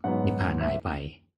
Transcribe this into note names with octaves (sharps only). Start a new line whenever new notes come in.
G#2 F#3 B3 F#5
E5